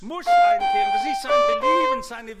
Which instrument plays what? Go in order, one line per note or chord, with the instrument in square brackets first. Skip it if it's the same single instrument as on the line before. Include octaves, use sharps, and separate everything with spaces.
[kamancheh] F5
G5
D5
C5